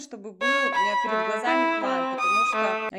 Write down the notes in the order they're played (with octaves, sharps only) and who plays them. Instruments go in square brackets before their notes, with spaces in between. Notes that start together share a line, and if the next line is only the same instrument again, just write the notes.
[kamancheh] C#5
B5
A3
E4
C4
D#6
A3